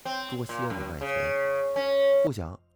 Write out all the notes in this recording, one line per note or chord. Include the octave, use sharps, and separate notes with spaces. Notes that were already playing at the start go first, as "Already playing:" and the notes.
C4
A#2
F#2
C#3
C#4